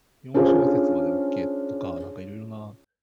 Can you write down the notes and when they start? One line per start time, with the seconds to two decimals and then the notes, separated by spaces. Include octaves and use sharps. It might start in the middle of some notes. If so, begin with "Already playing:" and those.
0.34 C#4 D4 F4 G#4 C5